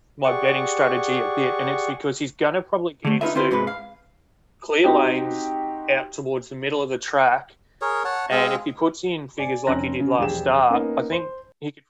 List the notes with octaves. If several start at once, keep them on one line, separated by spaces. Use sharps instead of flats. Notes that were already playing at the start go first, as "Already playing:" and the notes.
G4 G#4 D5 F#5 C#6
D3 A3
D#4 F4 F#4 G#4 B4 E5
D3 C4 E4 F4 B4 C5
G#2 C3 G#3 B4
F5
C4 D#4 F#4 G4
G#4 A#4 C#5
C#5 F#5 A5
G#3 C4 G#4 F5
D5 G#5
F1 C4 C#4 A#5 F#6 A#6
C#3
E1 A#1 G3 G4 G#4 E7
A#3 B3 C#4 D#4
C5